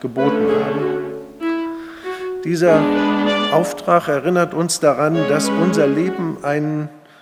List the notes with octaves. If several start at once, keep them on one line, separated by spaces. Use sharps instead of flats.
D3 A3 C#4 B4
G#4
F#4
E4
F#4
G#3 B3 D4 G#4
B4
D5
G#3 C#4 C#5
B4
G#4
F#4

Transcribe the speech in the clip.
geboten habe. Dieser Auftrag erinnert uns daran, dass unser Leben einen